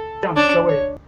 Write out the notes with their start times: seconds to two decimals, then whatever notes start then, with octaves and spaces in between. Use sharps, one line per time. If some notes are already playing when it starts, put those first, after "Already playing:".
Already playing: A4
0.36 D4 C#5
0.68 C#5